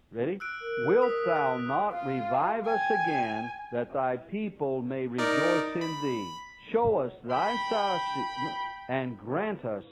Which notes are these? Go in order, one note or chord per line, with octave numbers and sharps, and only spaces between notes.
E6 F#6 D7
A#4
D#6 B6
F#6
F4 F5
G5 G#5
D#4 A#4 D5
B5
G5 B5